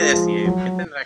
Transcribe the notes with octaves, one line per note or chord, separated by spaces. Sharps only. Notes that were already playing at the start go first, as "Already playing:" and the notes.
Already playing: G#3 F4
F3
F#3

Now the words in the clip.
decir? ¿Qué tendrá